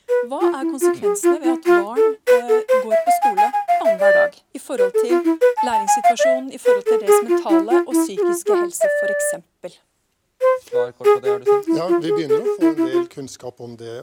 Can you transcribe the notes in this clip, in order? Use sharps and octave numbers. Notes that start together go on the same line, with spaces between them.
B4
F4
E4
F4
G#4
F4
E4
F4
A4
B4
A4
C5
E5
F5
G#5
G#5
G#5
F5
E5
D5
B4
A4
F4
E4
B4
A5
A5
G#5
F5
D5
E5
B4
A4
G#4
F4
E4
F4
E4
G#4
F4
G#4
F4
E5
D5
C5
B4
G#4
G#4
G#4
E4
F4
G#4
A4
G#4
E4
E4
F4